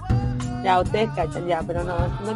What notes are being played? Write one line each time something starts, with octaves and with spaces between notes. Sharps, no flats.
B2
D3
C#3
D3
C#3
C3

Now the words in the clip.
Ya, ustedes cachan, ya, pero no, no